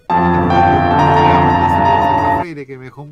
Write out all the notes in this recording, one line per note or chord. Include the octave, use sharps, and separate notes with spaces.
F2 A5
G1
G5
G1
D3 A5
A#5
A5
F2 A#5
A5
A#5
G1 A5
A#5
A5
A#5
G2 A5
A#5
A5
A1 A#5
A5
A#5
A5